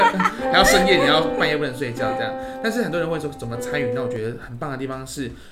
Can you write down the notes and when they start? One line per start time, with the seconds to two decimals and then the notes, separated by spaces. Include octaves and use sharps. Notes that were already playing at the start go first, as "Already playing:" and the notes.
Already playing: D4
0.39 C4
0.51 C4
0.65 C4
0.78 B3
0.91 D4
1.97 C4
3.54 B3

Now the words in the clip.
还要深夜，你要半夜不能睡觉这样。但是很多人会说怎么参与？那我觉得很棒的地方是。